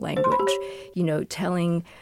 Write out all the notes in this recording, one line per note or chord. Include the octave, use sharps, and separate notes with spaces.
C5
C6
B5
G4
C#5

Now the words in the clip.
language. You know, telling